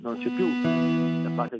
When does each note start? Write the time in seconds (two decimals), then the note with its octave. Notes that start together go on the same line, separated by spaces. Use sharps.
0.13 B3
0.64 E3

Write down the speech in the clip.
non c'è più da parte